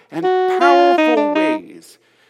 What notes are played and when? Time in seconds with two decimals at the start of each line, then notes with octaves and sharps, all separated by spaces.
0.24 F#4
0.61 F4
0.98 D#4
1.17 D4
1.35 D#4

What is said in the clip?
and powerful ways,